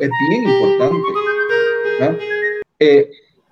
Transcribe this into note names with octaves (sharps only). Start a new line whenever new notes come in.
A#5
G4
C6
C6
C#6
G#4 D#6
G6
G6
A#4 G6
G#4
G#4
G#6
A#6